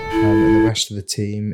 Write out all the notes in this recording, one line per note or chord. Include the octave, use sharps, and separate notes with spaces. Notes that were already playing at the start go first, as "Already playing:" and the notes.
Already playing: A4
E4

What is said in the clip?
um, and the rest of the team.